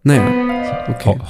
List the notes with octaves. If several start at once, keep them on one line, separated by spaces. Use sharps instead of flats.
B3 C5
F5
D#5
D5
C5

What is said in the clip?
Naja, Okay. Ho